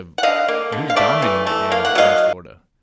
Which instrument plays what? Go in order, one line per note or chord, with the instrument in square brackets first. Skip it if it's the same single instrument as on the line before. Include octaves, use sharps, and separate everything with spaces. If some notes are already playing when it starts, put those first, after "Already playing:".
[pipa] F#5
D3 D#5 F5
A#3
D3
F5
A3 D5 E5
E3
A3
A#3 F5
F#5
F#3 D#5 F5